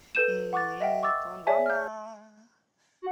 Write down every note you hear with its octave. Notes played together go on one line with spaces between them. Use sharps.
A4 B4 G6 D#7 E7
F#5 C#6 D6 F#6 A6
D#5 E5 F#5 G5
C#6 D6 E6 A6
G#4 C#5 D5 E5 G#5 A5
F6 G6